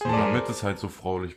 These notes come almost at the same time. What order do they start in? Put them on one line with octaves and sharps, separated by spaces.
G#4 C5 A5 D5 A#4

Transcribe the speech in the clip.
so, mm. damit es halt so fraulich